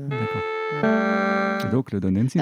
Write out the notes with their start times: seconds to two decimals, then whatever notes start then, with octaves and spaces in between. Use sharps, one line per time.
0.11 A4
0.83 G3 A3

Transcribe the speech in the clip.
D'accord. Voilà. Et donc, le dog dancing.